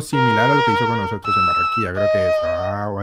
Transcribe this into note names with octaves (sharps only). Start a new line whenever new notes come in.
A#4
E6
D#5